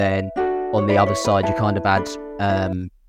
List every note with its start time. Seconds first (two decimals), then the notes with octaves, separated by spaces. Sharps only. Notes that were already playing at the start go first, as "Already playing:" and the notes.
Already playing: B4 E5
0.36 D4 F#4 A4
0.78 C#5
0.88 E4 B4 D5
1.06 C#5
1.25 B4
1.43 E4 B4 A5
1.96 D4 A4 B5
2.49 E4 B4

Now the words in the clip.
then on the other side you kind of had um